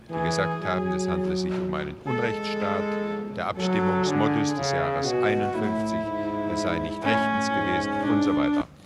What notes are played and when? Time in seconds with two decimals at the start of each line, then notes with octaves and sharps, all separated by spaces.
0.10 E3 G#4
0.60 F#3
2.08 G#3 A4
3.57 F#3 A4
4.06 D3 G#4
4.56 C#3
5.05 B2 F#4
5.54 A2 E4
6.04 G#2
7.03 A2 C#4
7.52 G#2
8.01 D4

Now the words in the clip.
die gesagt haben, es handle sich um einen Unrechtsstaat. Der Abstimmungsmodus des Jahres 51 äh, sei nicht rechtens gewesen und so weiter.